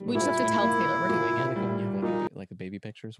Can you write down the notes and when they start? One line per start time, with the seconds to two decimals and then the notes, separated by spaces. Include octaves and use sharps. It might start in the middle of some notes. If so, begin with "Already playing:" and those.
Already playing: G3
0.14 A#2 E4
0.62 A#3
1.09 A#2
1.56 G3
2.02 A#2 D#4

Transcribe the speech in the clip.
We are just have to tell Taylor we're doing it. What are they called when you have like a like the baby pictures?